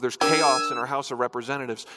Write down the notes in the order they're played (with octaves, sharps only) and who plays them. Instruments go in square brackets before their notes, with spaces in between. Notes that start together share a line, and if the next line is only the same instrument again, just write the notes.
[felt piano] D4 A#4 [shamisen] G4 [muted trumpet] G#5 [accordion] E6